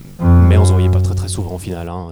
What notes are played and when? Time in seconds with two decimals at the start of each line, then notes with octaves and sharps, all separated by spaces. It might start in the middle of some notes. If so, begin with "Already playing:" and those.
0.19 F2
0.51 F#2